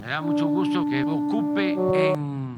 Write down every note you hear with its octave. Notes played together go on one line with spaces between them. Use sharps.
D4
F#3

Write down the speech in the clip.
Me da mucho gusto que ocupe en